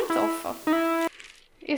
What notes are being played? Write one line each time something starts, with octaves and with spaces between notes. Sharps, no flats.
E4
D#4
E4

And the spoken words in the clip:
inte offer. I